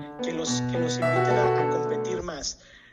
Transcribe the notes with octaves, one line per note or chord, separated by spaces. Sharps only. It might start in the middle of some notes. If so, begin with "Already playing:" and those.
Already playing: D3
B3
B2
B3
B2 E5
F#4
B3 A4
F#4
D3 A4
A3